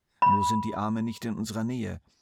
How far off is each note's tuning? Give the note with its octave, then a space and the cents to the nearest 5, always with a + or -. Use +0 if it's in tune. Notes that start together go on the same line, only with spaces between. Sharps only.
B5 -15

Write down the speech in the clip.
Nur sind die Armen nicht in unserer Nähe,